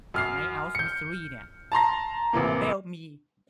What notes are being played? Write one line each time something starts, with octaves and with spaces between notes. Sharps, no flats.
F#2 F6 C7
G6 C#7
A5 A#5 C6 A#6
A1 C3 E3 A#3